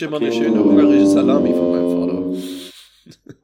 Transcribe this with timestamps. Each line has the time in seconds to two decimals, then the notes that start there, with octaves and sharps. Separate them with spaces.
0.21 A#2
0.35 A#2
0.44 A2
0.54 G#2
0.64 G2
1.21 E2
1.35 F2
2.06 F#2